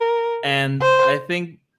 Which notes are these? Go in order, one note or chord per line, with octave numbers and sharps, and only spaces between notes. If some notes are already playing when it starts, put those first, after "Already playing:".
Already playing: A#4
C5